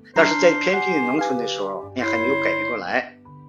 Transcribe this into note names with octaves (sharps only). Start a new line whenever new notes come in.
D4 C5 A#5 F6
G4 F#5 G#5
B4 F5 G#5
E4 C5 C#5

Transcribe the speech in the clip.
但是在偏僻的农村的时候，也还没有改变过来，